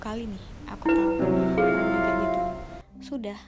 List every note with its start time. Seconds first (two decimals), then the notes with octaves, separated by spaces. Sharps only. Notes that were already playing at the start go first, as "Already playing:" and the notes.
0.86 E4 B4
1.19 C3 F#3
1.58 E4 F4 G#4 F5